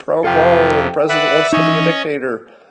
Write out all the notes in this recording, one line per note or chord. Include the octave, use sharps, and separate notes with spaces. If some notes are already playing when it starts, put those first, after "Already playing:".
F2 C3 F4 A4 F5 G5
B4 D5 E5 F#5
E3 C#4 D#4 C#5 D#5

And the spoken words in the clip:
pro quo, the president wants to be a dictator,